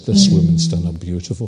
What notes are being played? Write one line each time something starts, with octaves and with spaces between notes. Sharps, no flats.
G3
C3
E3